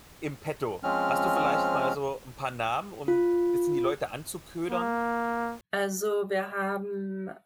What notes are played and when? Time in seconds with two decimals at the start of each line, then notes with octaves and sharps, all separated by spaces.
0.83 F3 G#3 C4 C#4 F6
3.08 F4
4.70 A#3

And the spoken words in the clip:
im Petto. Hast du vielleicht mal so ein paar Namen, um ein bisschen die Leute anzuködern? Also wir haben,